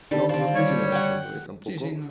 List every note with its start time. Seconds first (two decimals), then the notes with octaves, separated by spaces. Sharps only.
0.11 D3 D#3 G3 A4
0.29 F3 C4
0.54 G3 C#5
0.92 F#5 G5